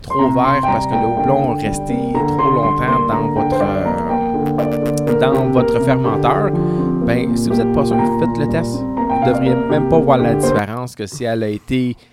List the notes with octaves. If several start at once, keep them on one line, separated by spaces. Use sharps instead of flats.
C6
C3 A#5
C3 C6
G5
G3 A#5
A#3 G5
D3 G5
D3
G3
A#3
D3 A#5
D3 C6
G3 C6
A#3 C6
D3 A#5
D3 G5
C5
G3 D5
A#3 A#5
A#3 G5
D3
A#3 D5
D3
A#3 A#4
C3 G4
A#3 A#4
C3
D3 G4
D3
F3
C4
A#3
A#2
A#3 G4
A#2
G5
A#2 A#5
A#2
G3
C4
A#3 A#5
G5
C3 F5
D5
A#3 A#4
C3 G4
A#3
D3 G4
A#3 C5